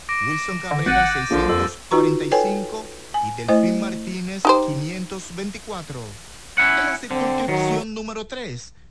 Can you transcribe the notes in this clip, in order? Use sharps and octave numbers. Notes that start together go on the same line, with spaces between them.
D6 A#6 D7
D3
G#1 F#5 G6 A6 D#7
A#1 A#2 D3 F3
F2 E6
D#4 F4 F#4 B4 A#5 C#6
A4 B4 C#5 G5 G#5
G#5
A3 E4 C5 D#5
D#4 G4 C5
C#4 E4 F#5
D3 C4
D#3 F#3